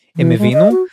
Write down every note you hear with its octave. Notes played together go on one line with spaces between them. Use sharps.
E3
G#3
D#5
F#4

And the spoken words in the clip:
הם הבינו,